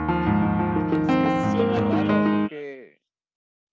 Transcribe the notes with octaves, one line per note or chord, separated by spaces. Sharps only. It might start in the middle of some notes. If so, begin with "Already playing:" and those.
Already playing: D#2
F3
G#2
G#2
F3
D#3
D#3
C4
C4
G#2
A#3
G#2
D#3
G#3
D#4